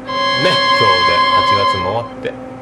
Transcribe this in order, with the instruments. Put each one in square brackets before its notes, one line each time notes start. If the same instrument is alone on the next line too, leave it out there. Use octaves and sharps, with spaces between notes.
[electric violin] C#5 C6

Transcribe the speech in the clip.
ね今日で8月も終わって